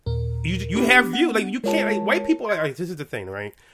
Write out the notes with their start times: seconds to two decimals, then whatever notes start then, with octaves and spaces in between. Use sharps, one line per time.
0.06 D#2 A#2 A#4
0.75 B3 D4 G4 B5 D6
1.13 F#5
1.64 G#3 F4 G#4 A#4 C#5 A5
2.45 C6 G#6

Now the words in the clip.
you, you have view like you can't. Like, white people. Like, like, this is the thing, right?